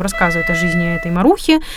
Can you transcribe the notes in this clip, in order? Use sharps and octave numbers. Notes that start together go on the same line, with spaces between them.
E5